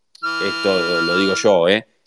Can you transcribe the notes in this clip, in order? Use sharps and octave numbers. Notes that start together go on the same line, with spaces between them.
E3 F6